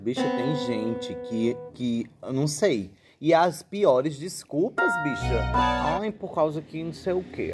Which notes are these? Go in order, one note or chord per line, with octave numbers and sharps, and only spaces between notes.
B3 C4
F5 A#5
B1 D#5 F#5
B3 C#5 D5 A5 D#6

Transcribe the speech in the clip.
Bicha, tem gente que, que eu não sei. E as piores desculpas, bicha. Ai, por causa que não sei o quê.